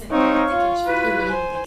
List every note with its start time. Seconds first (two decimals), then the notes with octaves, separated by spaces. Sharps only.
0.11 C4 D#4 C#5 F5 C#6
0.52 F4
0.85 E4 F#4 B4
1.28 C5 G#5